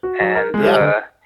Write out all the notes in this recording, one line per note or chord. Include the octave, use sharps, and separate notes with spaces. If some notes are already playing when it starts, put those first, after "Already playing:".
F#4
F#3
A#4
G#3
G3
D3